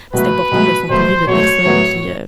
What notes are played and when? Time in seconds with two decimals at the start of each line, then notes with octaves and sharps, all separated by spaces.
0.13 B2 F#3 A3 B4
0.51 B2 F#3 A3
0.89 B2 F#3 A3 C5
1.27 B2 F#3 A3 C#5
1.66 A2 F#3 B3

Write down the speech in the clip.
Mais c'est important de s'entourer de personnes qui,